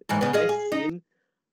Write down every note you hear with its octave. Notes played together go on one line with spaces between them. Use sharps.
D#2 G#2 E3
C#3 B3
F4 G#4 D#5
G#4
D#4